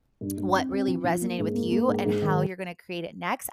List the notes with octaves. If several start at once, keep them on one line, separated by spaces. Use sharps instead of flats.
G2
G2
C4
C4
F3
F3
A#3
G#2
A#3
A#3
G#2
G#2
D#3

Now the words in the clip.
what really resonated with you and how you're going to create it next.